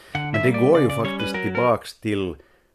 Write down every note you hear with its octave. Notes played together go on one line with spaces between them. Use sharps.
D3 F#5
E5
G3 A#3
D5
C#3 D5
D5
G3 C#4 C#5
B4
F#3 A#4
A#4